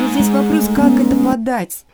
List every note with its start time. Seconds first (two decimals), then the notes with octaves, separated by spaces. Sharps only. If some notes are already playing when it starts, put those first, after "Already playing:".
Already playing: G#2
0.20 G#3
0.50 A3
0.77 C#4
0.81 B3
1.11 C#4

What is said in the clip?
Но здесь вопрос, как это подать.